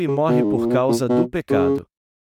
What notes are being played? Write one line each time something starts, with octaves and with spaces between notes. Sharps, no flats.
C#3
B2
G#2
A#2
B2
A#2
B2
C#3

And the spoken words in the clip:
e morre por causa do pecado.